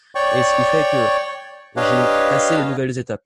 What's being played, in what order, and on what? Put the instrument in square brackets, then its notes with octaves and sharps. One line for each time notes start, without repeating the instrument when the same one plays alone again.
[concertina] C#5 D5 G5 C#6
D4 G4 B4 C#5 D#5 F5